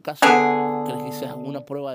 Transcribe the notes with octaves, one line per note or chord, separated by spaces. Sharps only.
D3 B3 G#4